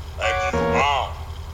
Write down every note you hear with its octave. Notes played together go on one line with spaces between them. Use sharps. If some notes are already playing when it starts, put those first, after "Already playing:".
C#5 F#5 D6
E2 A#3 A#4 C#5